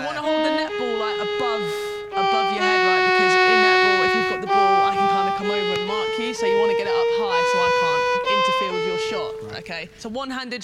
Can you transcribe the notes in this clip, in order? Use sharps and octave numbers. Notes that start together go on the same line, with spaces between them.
D#4
G#4
G4
F#4
G4
G4
G#4
A4
A#4
A#4
B4
C5
A4